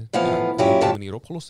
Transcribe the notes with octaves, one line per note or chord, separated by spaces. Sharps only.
A2 E3 F3 B3 F5
G2 A#2 F#3 C#4 E4 G4
F2 C3 F#3 G4 A5